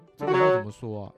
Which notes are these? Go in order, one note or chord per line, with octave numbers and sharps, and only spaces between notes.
D3
F#4
F#3